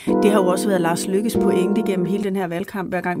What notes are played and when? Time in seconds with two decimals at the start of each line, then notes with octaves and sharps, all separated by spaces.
0.07 G3 B3 D#4 F4 A4 B4
1.35 G3 A3 F4 F#4 A#4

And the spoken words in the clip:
det har jo også været Lars Lykkes pointe gennem hele den her valgkamp, hver gang